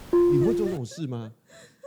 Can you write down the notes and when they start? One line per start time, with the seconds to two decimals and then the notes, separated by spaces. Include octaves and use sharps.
0.13 F4